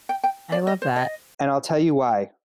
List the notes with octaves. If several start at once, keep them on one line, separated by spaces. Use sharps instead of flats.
G5
G5
D5
D#5
C5
D#5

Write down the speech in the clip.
I love that. And I'll tell you why